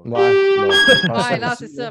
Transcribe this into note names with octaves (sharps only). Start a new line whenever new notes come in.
G4
G#6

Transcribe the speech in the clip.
Ouais. Bon, je pense Ouais, ça non, c'est ça.